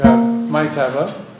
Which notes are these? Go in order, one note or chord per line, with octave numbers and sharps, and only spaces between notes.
A#3